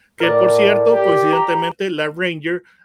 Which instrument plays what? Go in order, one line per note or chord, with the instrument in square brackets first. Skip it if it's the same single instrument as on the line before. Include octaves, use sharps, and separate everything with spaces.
[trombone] A2 [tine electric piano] A#4 D5
[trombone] G4
[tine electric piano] A#5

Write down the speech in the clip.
que por cierto, coincidentemente, la Ranger